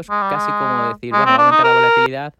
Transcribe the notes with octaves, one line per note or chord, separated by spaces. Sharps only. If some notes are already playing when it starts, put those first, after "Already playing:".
G#3
G3
G#3
G#3
C4
D4
D#4
A#4